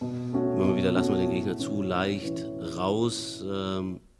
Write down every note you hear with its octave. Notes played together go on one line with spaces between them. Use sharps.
B2
A3 C#4 F#4
B2
A3 C#4 F#4
A2
E3 C#4
A2
E3 C#4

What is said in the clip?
immer wieder lassen wir den Gegner zu leicht raus, ähm,